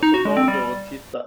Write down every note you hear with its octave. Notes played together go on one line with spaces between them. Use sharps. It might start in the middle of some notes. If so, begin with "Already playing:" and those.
D#4
F#4
G#3
C4
G3